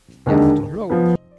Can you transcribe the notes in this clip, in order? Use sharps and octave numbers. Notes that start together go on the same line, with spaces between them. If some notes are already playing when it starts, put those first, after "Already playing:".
D#2 D3 G#3 D#4
F3 B3